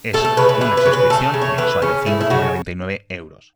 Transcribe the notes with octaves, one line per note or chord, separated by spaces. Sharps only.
A3 A4
A4
C#3 B4
B4
E3 B4
B4
C#3
B4
A3 A4
C#3
C#5
E3 B4
C#3 C#4
A3 E4
E4
C#3 F#4